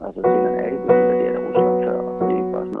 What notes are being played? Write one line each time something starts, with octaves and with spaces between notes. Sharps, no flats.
F#3 B3 F#4 B4
F#3 B3 F#4 B4
F#3 B3 F#4 B4
F#3 B3 F#4 B4